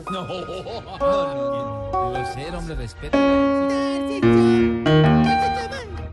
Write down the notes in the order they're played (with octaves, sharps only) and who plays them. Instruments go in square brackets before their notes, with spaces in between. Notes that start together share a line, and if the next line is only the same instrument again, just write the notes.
[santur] D#6
C#4
F#4
G5
[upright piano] C#4
A#2
D#3
D#2
G5